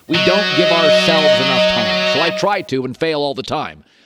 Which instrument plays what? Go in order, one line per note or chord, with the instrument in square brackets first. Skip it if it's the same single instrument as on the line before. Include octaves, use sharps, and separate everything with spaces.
[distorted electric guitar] F#3 [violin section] D#5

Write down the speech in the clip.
We don't give ourselves enough time. So I try to and fail all the time.